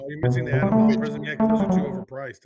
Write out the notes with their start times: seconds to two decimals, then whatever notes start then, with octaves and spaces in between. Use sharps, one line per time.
0.23 B2
0.53 C3
0.62 G3
0.72 A3
1.40 A3
1.50 A3
1.60 G3
1.69 F#3